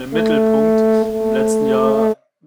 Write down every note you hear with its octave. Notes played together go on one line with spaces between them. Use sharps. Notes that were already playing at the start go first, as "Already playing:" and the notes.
A3
A3